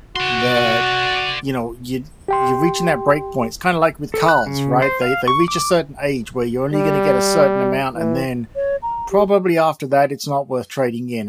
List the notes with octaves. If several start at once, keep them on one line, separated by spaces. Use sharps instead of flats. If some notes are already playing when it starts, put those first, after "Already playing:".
F#4 D5 C6
G4 G5 C6
A4
F#6
C#3
C5
F5
C#6
D6
G3
E3
C#5
A#5
G4